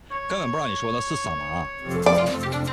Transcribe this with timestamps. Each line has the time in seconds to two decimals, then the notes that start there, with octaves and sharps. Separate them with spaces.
0.12 C#5
2.06 D5